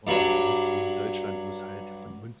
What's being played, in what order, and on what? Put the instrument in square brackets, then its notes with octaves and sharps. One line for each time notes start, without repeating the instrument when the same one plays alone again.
[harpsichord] G2 F#3 D4